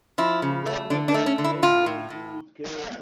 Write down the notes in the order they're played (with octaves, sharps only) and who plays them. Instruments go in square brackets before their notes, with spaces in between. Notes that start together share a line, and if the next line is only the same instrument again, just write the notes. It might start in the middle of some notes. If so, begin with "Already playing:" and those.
[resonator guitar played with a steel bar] F3 E4
C#3
A3
D3 D4
D4
A3
C#4
D3
E4
A2 F4
A2
A2